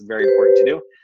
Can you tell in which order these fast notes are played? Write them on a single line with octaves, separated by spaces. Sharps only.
G4 C5 B4